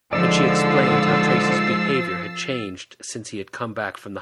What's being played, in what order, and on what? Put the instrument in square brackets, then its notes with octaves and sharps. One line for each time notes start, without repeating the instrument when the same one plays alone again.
[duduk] D3 [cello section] F3 [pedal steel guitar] G#3 D#4 D5 [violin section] E6 A6 C7